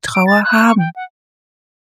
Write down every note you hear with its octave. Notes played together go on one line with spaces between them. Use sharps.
D7
A6
F#6
C#6
G5
F#5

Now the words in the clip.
Trauer haben.